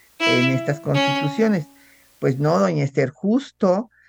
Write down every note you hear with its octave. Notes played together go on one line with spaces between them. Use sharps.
E4
C#4